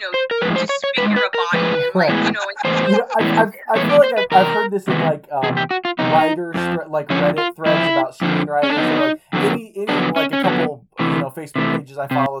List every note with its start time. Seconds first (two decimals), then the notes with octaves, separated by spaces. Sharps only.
0.14 C5
0.31 A#4
0.41 A2 F3 G#3 B4
0.56 C5
0.69 C#5
0.84 C#5
0.98 A2 F3 B4
1.02 G#3
1.16 B4
1.34 A#4
1.53 A2 F3 G#3 B4
2.09 A2 E3 G#3 B3
2.65 A2 E3 G#3 B3 C5
3.20 A2 E3 G#3 B3
3.76 A2 E3 G#3 B3 C#5
3.90 D5
4.04 C5
4.18 B4
4.31 E2 C3 A#4
4.88 E2 C3 D#3 G#3 B3
5.43 E2 C3 G#4
5.57 G4
5.71 F#4
5.85 F4
5.99 E2 C3 B3 D#4
6.54 F2 D3 F3
7.10 F2 D3 F3 C#4
7.38 F4
7.66 F2 D3 F3 E4
8.21 F2 D3 F3
8.63 C#4
8.70 D4
8.77 F2 D3 F#3 B3 D#4
9.33 F2 D3 F#3 B3
9.89 F2 D3 F#3 B3 D4
10.16 C#4
10.33 C#4
10.44 F2 D3 F#3 B3 C4
10.99 C3 E3 A3
11.55 C3 E3 A3
12.11 C3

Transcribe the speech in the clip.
know disfigure a body and like you know. and- you know, I've, I've, I feel like I've, I've heard this in like um writers thre- like Reddit threads about screenwriters or like any any like a couple you know Facebook pages I follow